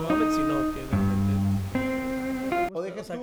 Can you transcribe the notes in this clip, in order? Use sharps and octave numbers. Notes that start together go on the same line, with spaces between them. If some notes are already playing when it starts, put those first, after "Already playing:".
D#4
G2
C4
F4